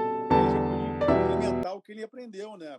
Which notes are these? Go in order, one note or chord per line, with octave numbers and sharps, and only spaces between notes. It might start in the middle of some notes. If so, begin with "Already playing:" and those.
Already playing: B2 G3 A4 A5
E2 D3 G3 A4 A5
D5
E2 B2 G3 E4 E5